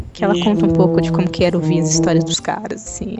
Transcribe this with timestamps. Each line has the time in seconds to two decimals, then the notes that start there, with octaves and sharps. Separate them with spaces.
0.19 F3
0.54 E3
1.58 D#3
1.93 E3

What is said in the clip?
Que ela conta um pouco de como que era ouvir as histórias dos caras, assim,